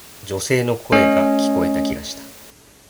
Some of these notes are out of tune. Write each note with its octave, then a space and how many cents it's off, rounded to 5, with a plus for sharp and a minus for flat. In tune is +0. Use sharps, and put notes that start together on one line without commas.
A3 -40 C#4 +0 D#5 +10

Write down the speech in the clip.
女性の声が聞こえた気がした